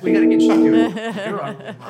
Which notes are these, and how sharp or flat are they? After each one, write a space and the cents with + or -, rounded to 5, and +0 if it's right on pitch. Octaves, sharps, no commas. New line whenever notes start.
B3 -35 E4 -40 A4 +0